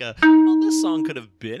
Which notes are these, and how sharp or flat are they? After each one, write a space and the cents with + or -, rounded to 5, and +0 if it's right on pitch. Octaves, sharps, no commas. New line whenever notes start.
D#4 +20